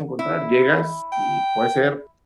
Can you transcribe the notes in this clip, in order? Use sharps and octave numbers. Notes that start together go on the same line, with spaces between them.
E4
G5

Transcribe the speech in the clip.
a encontrar. Llegas y puede ser